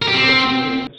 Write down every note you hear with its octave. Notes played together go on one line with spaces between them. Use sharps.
A#4
G4
C4